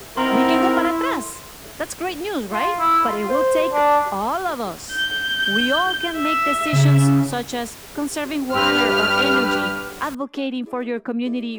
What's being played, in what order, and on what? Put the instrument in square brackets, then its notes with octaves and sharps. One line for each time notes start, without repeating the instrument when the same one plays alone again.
[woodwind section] D#3 B3 A#4 [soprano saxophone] C4 [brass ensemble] E4 [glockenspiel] C6
[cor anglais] F4
E4
F4
C5
D4
[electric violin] G6
E5
[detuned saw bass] C#3
[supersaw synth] G2 G4 B4 [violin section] F6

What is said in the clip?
We can go para atrás. That's great news, right? But it will take all of us. We all can make decisions such as conserving water or energy, advocating for your community